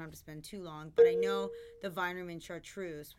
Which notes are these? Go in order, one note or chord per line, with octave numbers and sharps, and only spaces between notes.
A#4